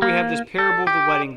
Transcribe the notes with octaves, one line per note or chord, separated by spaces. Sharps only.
A#3
A4
G4